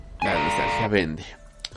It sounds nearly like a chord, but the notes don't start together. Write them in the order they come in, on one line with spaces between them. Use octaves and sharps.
G#5 D5 F5 A4 A#5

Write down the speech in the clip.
La nostalgia vende.